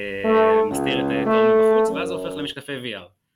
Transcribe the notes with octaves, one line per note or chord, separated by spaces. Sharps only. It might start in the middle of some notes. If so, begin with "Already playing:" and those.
A3
C#2
A3
F#2